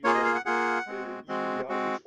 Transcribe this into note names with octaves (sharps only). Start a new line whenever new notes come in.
A#3 F4 G#4 C#5
D#5
F5
F#5
A#3 F4 G#4 F#5
G#3 C4 F#4
G#3 C4 F#4
G#3 C4 F#4